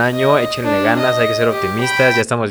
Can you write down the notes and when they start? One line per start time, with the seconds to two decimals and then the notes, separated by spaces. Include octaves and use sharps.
0.13 D#5
0.64 D4
0.98 D#5
1.50 G4
1.81 G5 B5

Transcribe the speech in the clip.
año. Échenle ganas, hay que ser optimistas. Ya estamos